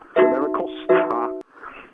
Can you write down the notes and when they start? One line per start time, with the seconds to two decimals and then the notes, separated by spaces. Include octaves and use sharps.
0.16 D#4 F#4 B4 E5
0.89 D#4 F#4 B4 E5